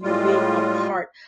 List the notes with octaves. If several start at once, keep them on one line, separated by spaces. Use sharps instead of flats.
A2 G3 G#3 F4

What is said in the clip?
you being a part